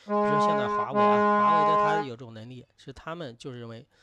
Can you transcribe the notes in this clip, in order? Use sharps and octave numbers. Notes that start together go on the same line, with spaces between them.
G#3
G#3